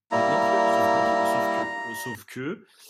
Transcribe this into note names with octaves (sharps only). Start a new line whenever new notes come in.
G3 A#3 E4 A#5